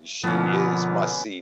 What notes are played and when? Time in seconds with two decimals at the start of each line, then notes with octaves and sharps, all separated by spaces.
0.23 B2 D3 F3 A#3 B3 C#4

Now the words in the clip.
She is must see